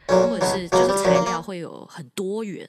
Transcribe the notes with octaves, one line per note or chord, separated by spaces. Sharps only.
B1 A#2 F#3 C#4
C#2 B2 F#3
C#2 B2 F#3 A#3
G3
A#1 A#2 F#3
A#3
A#3